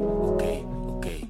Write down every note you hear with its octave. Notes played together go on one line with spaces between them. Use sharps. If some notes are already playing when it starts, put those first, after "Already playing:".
Already playing: F#2 E3 G#3
F#3 F#4
B2 F#3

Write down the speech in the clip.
ok, ok,